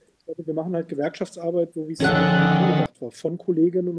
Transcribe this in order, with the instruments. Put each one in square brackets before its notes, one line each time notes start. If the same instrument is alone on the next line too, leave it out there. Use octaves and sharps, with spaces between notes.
[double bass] D3 F3 [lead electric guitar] D#3 [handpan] C#4 A4 F#5 [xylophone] C#5 F#6